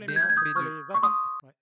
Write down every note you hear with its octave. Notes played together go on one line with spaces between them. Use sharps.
G6
G#6
G6
G#6
D#6 G6
C#6 F6
C#6
C6 D#6